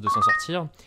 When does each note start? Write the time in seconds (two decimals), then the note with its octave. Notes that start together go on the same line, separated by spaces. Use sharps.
0.07 C#6
0.14 D6
0.22 D#6
0.29 A#6